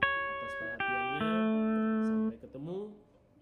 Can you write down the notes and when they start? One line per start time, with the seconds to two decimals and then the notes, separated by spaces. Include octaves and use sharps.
0.03 C#5
0.80 G4
1.21 A3